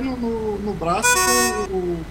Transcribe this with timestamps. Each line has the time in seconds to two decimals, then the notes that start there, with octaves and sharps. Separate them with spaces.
1.04 B4
1.15 F#4
1.27 F#4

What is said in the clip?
no, no, no braço com o, o